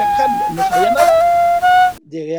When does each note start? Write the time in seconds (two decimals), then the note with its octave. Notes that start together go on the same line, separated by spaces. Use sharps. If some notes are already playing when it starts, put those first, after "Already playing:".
Already playing: G#5
0.58 G5
0.71 F#5
0.84 F5
0.97 F5
1.09 E5
1.21 F5
1.62 F#5